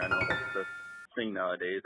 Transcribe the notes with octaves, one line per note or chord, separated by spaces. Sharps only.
D#7
F6
C#7
A6